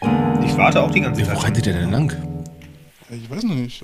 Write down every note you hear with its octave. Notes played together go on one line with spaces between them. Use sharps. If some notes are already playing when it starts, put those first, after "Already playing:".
E2 D3 G#3 A#3 G#5